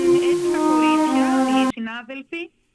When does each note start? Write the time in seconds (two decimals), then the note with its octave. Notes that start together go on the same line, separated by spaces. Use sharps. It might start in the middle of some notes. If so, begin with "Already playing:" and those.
Already playing: F4
0.47 D#4
1.12 C4